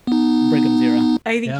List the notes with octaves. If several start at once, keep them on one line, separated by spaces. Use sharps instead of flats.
B3 D#4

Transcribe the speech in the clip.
Brigham's era. I think Yeah.